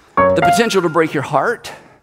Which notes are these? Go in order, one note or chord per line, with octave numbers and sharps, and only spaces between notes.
F#2 C#5 C#6
F5 F6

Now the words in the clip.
the potential to break your heart,